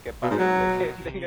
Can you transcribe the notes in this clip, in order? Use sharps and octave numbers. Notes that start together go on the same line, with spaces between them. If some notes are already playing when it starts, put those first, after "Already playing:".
B2
G#2
F#3